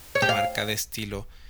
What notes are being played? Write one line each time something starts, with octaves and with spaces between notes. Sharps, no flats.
C#5
G4
F5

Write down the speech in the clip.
tomar cada estilo